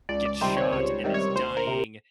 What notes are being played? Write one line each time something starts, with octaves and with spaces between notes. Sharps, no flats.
C#2 D5
D5
C3 D#3 G3 C4 C5
C#5
C#2 C#5
C3 D#3 G3 C4
C#5
D2 C5
A#4
C3